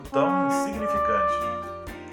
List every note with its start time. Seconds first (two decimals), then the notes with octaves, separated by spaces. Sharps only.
0.13 C#4
0.77 D5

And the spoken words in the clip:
tão insignificante.